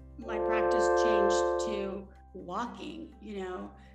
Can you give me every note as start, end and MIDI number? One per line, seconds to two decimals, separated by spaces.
0.24 2.02 65
0.24 2.02 69
0.24 2.02 72
0.24 2.02 74